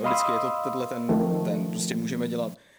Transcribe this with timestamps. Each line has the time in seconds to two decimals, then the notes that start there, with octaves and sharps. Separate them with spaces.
0.04 D#5 F5 B5 C6 D#6 E6
1.09 D#3 F3 A3 C4